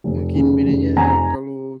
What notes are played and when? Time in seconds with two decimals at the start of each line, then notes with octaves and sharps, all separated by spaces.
0.04 F1
0.35 C#3
0.66 F1
0.96 F2 G#5 A#5